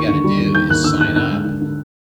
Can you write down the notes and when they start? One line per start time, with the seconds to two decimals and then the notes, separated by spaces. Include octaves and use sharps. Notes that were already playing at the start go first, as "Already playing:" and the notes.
Already playing: D#2 C#6
0.08 D3
0.24 G3
0.39 D#2
0.54 D#2 G6
0.69 D#2 F#6
0.84 D3 E6
1.00 D3 F#6
1.16 D3 F#6
1.31 G#3
1.45 D3
1.61 D3